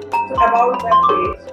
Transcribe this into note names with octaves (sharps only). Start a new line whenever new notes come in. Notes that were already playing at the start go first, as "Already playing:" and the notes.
Already playing: G#4
A#5
C6
A#5
B5
C6
D6
D#4 G4 A#4 C#5 C#6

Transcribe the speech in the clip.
So about that page,